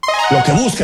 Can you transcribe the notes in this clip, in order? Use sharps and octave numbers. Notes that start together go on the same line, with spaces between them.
C6
D#5
G#5
A#5
F#5